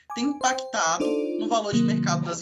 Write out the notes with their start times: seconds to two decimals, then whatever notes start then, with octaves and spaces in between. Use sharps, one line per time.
0.10 G#5 D6
0.41 C5 G5
1.00 D4 D#4 F4 A4 C5 D5
1.73 C3 D#3 F#3 A#3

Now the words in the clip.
tem impactado no valor de mercado das